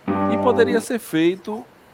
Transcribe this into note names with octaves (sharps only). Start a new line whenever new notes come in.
G2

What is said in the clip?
E poderia ser feito